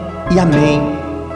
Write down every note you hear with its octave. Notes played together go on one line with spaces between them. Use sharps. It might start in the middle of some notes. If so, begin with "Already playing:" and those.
F#1 C2 C#3 G#4 C6 G#6
A3 A#3 D5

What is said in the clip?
e amém.